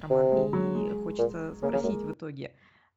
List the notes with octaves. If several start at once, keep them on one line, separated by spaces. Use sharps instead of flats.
C3
G#3
F#3
G#3
A#2
C#3 A#3
C#3
F#2 G#3